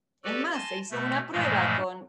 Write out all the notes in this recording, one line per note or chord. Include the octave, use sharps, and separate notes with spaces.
F#4 G4 A4 B4 D5
G#5 A5 C6 A6 A#6
B2 A3
G2 A#2 E3 F3 G#3 A3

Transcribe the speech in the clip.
Es más, se hizo una prueba con,